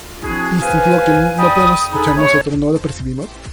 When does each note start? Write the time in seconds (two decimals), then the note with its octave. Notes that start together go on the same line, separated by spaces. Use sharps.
0.21 F3 C4 D4 E4 F#4 G#4
0.62 B4 C5 F5 G#5
1.39 D5 G5 B5 D#6
1.92 D4 D#4 G#4 A4 G#5 B5
2.16 A3 C#5